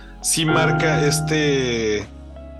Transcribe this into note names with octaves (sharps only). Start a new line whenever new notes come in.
C3 D#3 F4 A4 G5 F6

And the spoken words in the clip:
sí marca este,